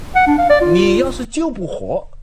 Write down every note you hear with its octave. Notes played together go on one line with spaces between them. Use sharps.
F#5
D4
F5
D5
F4